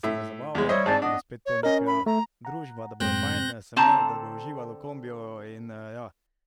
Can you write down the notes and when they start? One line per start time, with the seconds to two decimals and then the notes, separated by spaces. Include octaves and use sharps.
0.03 A2 E5
0.55 E2 G#3
0.69 G3 C5 C#5 D#5 E5
0.86 G#2 C4 D5 G#5 A5
1.02 B3 D4 D#5
1.46 C#5
1.63 C#4 A#4 D#5
1.87 B5
2.06 A3 A#5
2.45 F#5 A#5
3.00 F#2 A2 G#3 C4 F#6 G6 A#6
3.76 D3 C4 A5 A#5